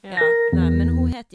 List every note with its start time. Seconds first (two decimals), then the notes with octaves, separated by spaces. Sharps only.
0.17 A#4 A#6
0.53 E2